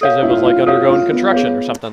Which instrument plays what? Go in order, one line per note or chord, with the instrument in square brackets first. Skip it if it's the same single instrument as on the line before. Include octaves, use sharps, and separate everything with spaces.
[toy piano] A4 C#5 F5
[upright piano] E4
F4
E4
F4
[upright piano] F#4 [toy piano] A4 C#5 F5
[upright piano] F4
B3
[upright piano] B3 [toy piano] G#4 C#5 F5